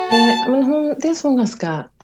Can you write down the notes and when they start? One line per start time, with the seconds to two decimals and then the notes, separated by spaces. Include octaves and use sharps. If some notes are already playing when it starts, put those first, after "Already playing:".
Already playing: F#4 A4
0.11 A5